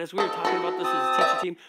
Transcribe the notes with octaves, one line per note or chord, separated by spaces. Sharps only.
G#3 A4
E4 F#4 A4
C4 A5 D#6
D5 E5